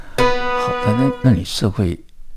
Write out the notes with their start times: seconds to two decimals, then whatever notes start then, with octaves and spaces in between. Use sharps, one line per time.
0.18 B3 B4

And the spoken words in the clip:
好的，那那你社会。